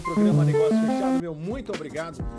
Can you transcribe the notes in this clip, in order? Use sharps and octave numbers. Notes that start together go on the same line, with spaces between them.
C6
G#3
D3
A4
A3
C4
C4